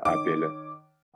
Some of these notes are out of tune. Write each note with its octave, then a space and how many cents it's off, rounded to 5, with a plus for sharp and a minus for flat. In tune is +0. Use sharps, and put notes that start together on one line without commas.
D#3 -25 C#5 -5 D6 -5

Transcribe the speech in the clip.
Appelez-le.